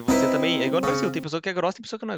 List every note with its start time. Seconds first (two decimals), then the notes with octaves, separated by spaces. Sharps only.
0.08 C4 D#4 E4 B4
0.83 C#3